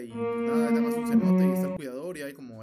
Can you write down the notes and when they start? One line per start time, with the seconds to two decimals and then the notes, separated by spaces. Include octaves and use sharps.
0.16 A#3
1.17 F#3